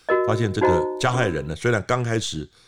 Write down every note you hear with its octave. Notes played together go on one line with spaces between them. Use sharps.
F#4 A#4 D#5
D#4 F#4 C5 D#5 A#5
C#4 F#4 A#4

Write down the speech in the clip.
发现这个加害人呢，虽然刚开始